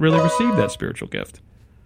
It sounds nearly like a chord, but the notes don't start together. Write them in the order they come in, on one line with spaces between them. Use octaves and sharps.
C#5 B4 B5 D#5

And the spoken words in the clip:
really received that spiritual gift.